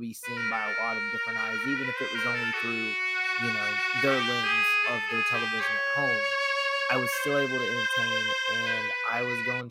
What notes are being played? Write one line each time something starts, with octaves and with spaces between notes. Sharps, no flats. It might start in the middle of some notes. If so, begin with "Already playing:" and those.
B4
A#4
A4
A#4
B4
C5
A#4
A4
F#4
G4
G#4
A4
G#4
G4
C#5
C5
B4